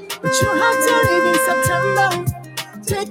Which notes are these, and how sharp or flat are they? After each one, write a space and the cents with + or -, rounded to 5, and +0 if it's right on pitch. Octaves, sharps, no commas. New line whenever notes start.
C5 +5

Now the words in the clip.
but you have to live in September. Take